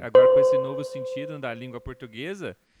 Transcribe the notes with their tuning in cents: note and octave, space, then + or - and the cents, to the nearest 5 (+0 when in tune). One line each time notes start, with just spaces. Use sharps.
C5 -25